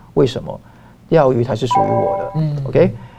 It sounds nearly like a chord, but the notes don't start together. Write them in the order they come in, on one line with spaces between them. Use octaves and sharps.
B5 G5 D5